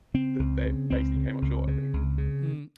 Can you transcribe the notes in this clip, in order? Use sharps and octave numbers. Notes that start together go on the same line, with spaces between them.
C#3 C4
C#2
C#3
C#2 C4
C#3
C#2
C#3
C#2
C#3